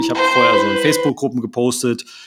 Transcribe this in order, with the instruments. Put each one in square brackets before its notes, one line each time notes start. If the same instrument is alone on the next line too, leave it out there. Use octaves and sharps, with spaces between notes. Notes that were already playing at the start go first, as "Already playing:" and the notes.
Already playing: [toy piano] E4
[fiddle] C5
B4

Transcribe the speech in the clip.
Ich habe vorher so in Facebook-Gruppen gepostet,